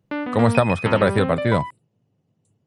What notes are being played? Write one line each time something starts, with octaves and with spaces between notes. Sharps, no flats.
D4
B3
A#3
D#7
D#7
F2
G3
C4
D5
B5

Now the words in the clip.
¿cómo estamos? ¿Qué te ha parecido el partido?